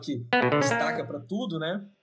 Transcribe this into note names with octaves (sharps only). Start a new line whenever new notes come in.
B3
B2
D3
C#4
A#3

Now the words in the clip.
que destaca para tudo, né?